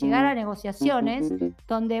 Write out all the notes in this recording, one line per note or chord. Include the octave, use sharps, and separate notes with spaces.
C#3
C#3
C#3
D#3
F#2
F2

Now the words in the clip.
llegar a negociaciones donde,